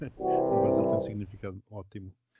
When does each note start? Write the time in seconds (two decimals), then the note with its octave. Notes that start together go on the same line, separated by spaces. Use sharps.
0.19 C2 C3 E3 G3 F#4
0.48 G4
0.76 E4